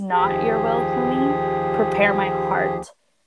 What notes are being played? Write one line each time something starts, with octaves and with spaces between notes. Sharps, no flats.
D#2 F3 G4 G#4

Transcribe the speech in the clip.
not your will for me, prepare my heart